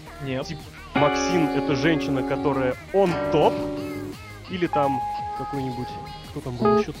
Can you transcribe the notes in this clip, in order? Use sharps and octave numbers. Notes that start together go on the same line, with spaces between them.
C#4 F#4 G#4 D5 F#5
F#2 D3 G3
G#5
A3 G#4